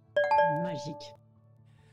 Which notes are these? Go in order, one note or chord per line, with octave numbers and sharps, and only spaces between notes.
D5
F#5
A5
D5